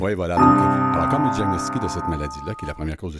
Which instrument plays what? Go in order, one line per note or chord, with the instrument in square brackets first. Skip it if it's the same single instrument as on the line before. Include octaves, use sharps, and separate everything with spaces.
[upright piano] G2 C3 [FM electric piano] A5 D#6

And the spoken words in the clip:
Oui, voilà. Donc, alors, quand on m'a diagnostiqué de cette maladie-là, qui est la première cause de